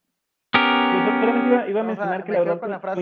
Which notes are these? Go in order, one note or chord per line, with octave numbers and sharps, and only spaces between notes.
B3 C#4 G4 A#4